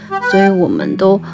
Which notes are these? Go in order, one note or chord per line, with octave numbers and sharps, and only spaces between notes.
G4
B4
G5